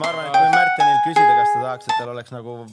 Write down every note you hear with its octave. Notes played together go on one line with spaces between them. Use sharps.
C6
G5
F#5
G#5
G#4
A5